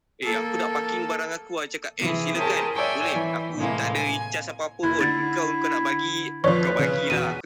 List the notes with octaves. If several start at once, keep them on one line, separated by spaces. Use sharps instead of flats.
A#3 A4
C3 E3 G#4
G4 G#4 A#4 C5 C#5 A5
C#5 D5 E5 G5 G#5
E3
A2 C3 E3 G#3 A#3
G#5
F#1 E4
D3 A6
F2 F3 B4 C#5 D5 C#6
C#3 C#4
E2 B2 D#7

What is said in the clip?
eh aku nak parking barang aku aku cakap eh silakan boleh aku tak ada cas apa-apa pun kau kau nak bagi kau bagilah aku